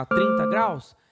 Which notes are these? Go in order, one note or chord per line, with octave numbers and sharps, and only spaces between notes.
A3 C5 D6 F6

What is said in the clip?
a 30 graus,